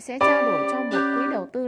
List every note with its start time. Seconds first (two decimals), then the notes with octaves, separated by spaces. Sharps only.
0.21 C#4 G4 C5 D5 G5 B5 D6
0.91 C#4 G4 F#6 G6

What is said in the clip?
sẽ trao đổi cho một quỹ đầu tư